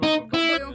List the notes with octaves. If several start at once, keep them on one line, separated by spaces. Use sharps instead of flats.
D#4
E4